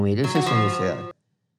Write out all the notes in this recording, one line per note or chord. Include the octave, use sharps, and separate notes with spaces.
F#3
F#4
F3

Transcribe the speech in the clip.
merece su necedad.